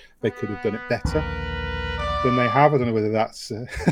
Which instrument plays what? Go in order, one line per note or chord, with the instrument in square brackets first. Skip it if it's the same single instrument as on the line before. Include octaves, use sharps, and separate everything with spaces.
[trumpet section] B3
[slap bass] A#1 D#2 D3 [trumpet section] A#4 B4
[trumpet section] B3 D5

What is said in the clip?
they could have done it better than they have. I don't know whether that's uh,